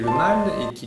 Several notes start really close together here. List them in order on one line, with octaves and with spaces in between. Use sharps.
D5 A5 C5 D#5